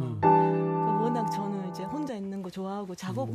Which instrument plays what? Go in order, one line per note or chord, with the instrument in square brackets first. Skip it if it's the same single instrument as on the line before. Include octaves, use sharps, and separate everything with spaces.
[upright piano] E3 G3 D4 A5